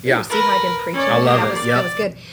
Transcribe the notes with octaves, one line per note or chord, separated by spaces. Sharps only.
A#4 B4
C#4 D5
A#3 G4
D5